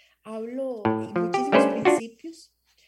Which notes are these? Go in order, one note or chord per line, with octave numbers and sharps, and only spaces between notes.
A2
F3
G4
G3 A3 C#4 D4 B4 C5
D4 F4 F#4